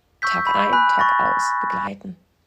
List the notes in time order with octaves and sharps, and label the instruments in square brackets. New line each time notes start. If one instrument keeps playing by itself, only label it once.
[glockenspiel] C#6 E6 G6 B6
B5
G#5 B5 F#6
C#6 A6 A#6
A6